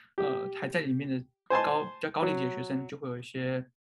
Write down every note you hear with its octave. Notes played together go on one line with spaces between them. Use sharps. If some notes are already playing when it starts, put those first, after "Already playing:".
G4
C5 G#5 A5 C6
F#3